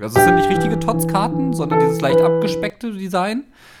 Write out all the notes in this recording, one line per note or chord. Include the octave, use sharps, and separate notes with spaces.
G2 G4
E3
E3
E3
E3 A4
E3 B4
E3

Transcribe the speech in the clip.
Also es sind nicht richtige Tots Karten, sondern dieses leicht abgespeckte Design.